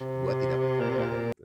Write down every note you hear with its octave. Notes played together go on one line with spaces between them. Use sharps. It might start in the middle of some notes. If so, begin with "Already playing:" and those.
Already playing: C3
A#2
C3
A#2